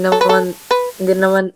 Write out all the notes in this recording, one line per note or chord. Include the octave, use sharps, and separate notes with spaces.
A4
B4
A4
B4